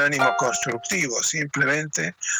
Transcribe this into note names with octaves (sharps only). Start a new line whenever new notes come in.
G4 A#4 F5